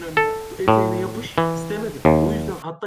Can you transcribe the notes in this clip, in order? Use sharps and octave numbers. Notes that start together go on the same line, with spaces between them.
A4
A2
E3
D#2